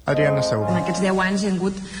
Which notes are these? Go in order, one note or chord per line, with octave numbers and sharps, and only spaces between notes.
F2 F3 G#3 D#5
A#2 F3 C#4 F4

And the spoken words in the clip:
Adriana Seuba. En aquests 10 anys hi ha hagut